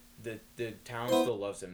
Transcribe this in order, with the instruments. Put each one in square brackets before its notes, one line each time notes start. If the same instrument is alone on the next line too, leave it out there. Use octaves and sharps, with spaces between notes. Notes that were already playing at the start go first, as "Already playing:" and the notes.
[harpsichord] B3 C6 [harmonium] E4 C5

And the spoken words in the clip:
the the town still loves him.